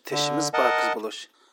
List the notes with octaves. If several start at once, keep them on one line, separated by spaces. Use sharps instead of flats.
D3
A#4 D#5 F#5 A5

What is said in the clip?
teshimiz pokiz bo'lish